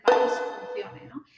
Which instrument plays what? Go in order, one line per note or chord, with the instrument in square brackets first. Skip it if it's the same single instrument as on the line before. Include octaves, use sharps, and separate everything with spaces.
[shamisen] B4 A5